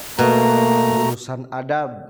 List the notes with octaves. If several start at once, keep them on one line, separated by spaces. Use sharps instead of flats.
B2 A3 A#3 A#5